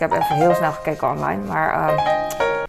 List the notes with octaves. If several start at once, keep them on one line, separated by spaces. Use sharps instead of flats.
A#5
G#5
G5
F5
C5 D#5
C5 D#5
G#5
D#5 G5
A#4 C#5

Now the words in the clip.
heb even heel snel gekeken online. Maar ehm,